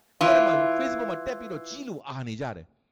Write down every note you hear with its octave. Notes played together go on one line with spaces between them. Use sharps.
E3 F4